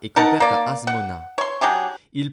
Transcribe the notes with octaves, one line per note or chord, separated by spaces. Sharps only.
D#4 A#4 F#5 A5
A#3 D5
F#5
C#5 C6
F#3 D4 G4 G#4